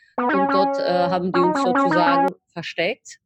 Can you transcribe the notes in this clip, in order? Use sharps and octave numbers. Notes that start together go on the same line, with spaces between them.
B3
D#4
C#4
C#4
C#4
D#4
C#4
B3
C#4
D#4
C#4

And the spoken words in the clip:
Und dort äh, haben die uns sozusagen versteckt.